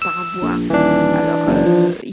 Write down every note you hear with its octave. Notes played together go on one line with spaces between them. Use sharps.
E6
A#1
D#1 E3 D4
F#1
F3